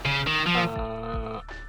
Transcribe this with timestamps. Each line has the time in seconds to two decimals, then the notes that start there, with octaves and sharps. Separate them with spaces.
0.06 C#3
0.27 D#3
0.47 F3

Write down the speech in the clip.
uh,